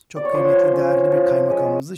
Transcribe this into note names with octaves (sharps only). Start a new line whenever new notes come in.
D5
C#5
F3 C5
C#4
F3
G#3